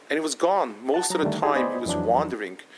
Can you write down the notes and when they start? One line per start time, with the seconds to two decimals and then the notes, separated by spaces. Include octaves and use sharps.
0.94 F#5 A5
1.10 F#3 A#5
1.23 D3 D#3 G3 A3
1.44 D#4 G4 G#4
1.56 B3 C5 D5 D#5 G#5 B5
1.86 F2 E3 F#3 D4